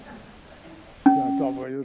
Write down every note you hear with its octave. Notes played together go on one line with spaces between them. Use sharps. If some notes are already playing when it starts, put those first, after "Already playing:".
C#4